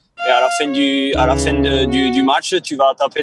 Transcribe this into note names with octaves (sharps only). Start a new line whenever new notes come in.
F5
C#5
D2 C#3 E3 D#4
F#4